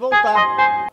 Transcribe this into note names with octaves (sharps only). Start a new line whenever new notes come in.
G#4 G#5
D#5 C6
C5 G#5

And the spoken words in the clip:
voltar.